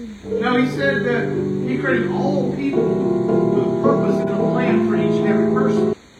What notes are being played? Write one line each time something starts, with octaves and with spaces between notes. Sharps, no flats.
G2 A4
A#4
A4
D3 G3 B3
G#4
G2 G4
D3 G3 B3
G2 F#4
D3 G3 B3
F4
G2 F#4
D3 G3 B3
C3
E3 G3 A#3 F#4
C3 F4
E3 G3 A#3 F4
C3
E3 G3 A#3
C3
E3 G3 A#3
A2 F4
E3 G#3
A2 G4
E3 G#3
A2 F#4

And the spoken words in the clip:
Mm-hmm. No, he said that he created all people with a purpose and a plan for each and every person.